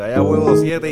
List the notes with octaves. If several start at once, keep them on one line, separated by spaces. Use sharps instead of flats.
G2
A3
D#3 G#4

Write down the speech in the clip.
vaya a juego 7